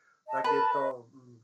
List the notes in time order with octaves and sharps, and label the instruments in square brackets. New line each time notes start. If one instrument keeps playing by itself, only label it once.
[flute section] D#5 A5
[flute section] A#4 A5 [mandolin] B4
[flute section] D#5 E5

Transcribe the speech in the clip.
tak je to